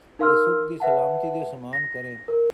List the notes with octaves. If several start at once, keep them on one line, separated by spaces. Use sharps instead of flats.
D#4 A#4 F5 C6 E6 F6
B4 E5 F#5 A5
A#6
A#4